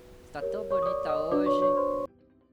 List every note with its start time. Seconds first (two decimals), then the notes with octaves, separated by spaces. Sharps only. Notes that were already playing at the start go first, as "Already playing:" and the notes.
Already playing: F#4 B4
0.41 G4 A#4 C#5
0.71 C#5 C#6
0.82 D#6
0.86 D5 D6
1.09 D#5 D#6
1.31 D4 F#4 B4 D5 D6
1.46 C#5 C#6
1.62 C#5 C#6
1.77 C5 C6